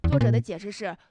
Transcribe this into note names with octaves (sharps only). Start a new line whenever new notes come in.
E2
C#3
A#2